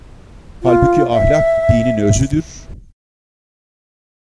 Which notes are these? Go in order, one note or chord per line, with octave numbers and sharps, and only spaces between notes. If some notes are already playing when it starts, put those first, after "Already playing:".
F4
E5